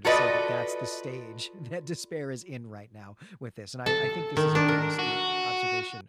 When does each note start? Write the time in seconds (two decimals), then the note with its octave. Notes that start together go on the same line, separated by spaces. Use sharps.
0.05 F4 F#4 A4 B4 D5 D#5
3.86 A4
4.37 D#3
4.55 D4
4.68 A#4
4.99 F#4